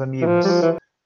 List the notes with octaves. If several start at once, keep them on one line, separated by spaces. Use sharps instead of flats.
E3
F3
G3
F3
E3